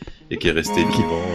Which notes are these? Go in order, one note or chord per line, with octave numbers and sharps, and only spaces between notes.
G#3 G#4 F5 A#5 C#6